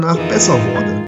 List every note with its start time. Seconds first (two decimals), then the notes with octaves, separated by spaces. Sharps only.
0.15 F2 D#3 E3 D#4 F4 G#4
0.76 G#3 G#6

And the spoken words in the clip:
nach besser wurde.